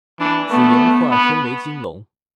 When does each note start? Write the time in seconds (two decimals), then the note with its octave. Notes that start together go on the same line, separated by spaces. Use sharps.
0.19 E3 D4
0.50 A3 B3
1.10 B3